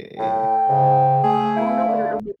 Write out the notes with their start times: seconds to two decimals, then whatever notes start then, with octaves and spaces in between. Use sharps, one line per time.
0.19 A2 G5
0.69 G#2 C#3
1.24 A3 G#4
1.57 E4 F5
1.88 D3